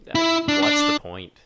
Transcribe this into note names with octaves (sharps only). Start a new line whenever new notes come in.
E4
D4
D4